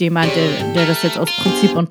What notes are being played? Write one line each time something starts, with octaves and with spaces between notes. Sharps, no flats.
C3 C4 G4 G#4 C#5 D5
G#2 D#3 G4 A4
A3 A#5 F6
F4
B3 D4 G4 G#4 C5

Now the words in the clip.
jemand, der, der das jetzt aus Prinzip und